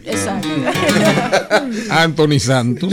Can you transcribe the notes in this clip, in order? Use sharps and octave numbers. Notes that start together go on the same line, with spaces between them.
G2
D#3
G2 F#3
G#3
D3 G3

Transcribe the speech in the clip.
Exacto. Anthony Santos.